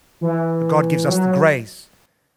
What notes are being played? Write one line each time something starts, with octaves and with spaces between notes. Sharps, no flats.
E3
F#3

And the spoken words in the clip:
But God gives us the grace